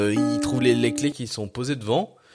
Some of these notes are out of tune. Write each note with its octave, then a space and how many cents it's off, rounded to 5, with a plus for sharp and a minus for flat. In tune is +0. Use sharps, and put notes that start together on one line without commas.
D4 -5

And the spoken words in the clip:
euh, ils trouvent les, les clés qui sont posées devant.